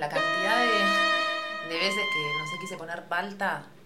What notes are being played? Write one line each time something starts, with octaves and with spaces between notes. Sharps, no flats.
E4 D#5
C6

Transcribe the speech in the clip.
La cantidad de, de veces que, no sé, quise poner palta,